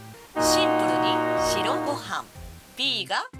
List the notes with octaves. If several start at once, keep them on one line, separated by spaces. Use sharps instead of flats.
A#2 D#4 F#4